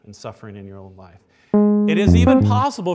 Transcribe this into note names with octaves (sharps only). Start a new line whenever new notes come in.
G#3
F2
C4
G#2